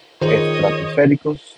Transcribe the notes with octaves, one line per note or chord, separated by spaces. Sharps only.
D#3 F4 G#4 A#4 C5 C#5 D#5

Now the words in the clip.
estratosféricos,